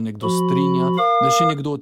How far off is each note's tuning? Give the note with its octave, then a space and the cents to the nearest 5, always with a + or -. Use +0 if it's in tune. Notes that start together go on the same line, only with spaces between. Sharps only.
F3 +20 F#4 +0 B5 +5
A#4 +0 F5 -5 D6 +45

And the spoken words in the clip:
nekdo strinja, da še nekdo o